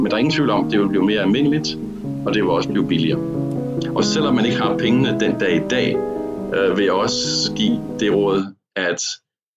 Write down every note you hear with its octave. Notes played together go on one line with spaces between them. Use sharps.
D#4
D#3
A#3
G4
D#4
D#3
A#3
G4
G#3
C#3
E3
C#3
G#3
C#3
E3
C#3
B3
E3
G#3
E4
B3
E3
G#3
E4
D#4
G3
B3
G#4
D#4
G3
B3
G#4
B3
D#3
G#3
D#4
B3
D#3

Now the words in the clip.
Men der er ingen tvivl om, at det vil blive mere almindeligt, og det vil også blive billigere. Og selvom man ikke har pengene den dag i dag, øh, vil jeg også give det råd, at